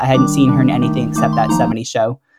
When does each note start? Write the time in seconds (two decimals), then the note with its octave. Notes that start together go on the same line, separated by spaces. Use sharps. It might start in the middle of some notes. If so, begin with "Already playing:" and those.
0.14 D#3 G3 D4 D6
0.47 D#3 G3 D4
0.81 D#3 A3 D#4
1.16 D#3 A3 D#4 D6
1.33 C6
1.49 F3 A#3 D#4 A#5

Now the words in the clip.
I hadn't seen her in anything except that 70s show,